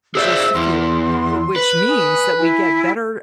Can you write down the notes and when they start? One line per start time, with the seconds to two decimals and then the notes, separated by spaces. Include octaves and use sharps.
0.15 G#4 C5 D5 E5 F5 E6
0.55 E2 C6
1.56 B4
1.89 G#5 D#6
2.38 E4 G#5